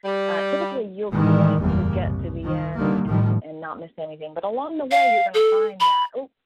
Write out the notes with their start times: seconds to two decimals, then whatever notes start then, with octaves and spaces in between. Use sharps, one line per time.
0.04 G3
1.12 A2 D#3 E3 G#3
1.60 F#1 E2 A2 G3 A#3
2.03 C2
2.44 D#3
2.75 D3 D#3 G3 A#3
3.06 A1 A2 D#3 F3 G3
4.91 F5
5.34 A4
5.80 B5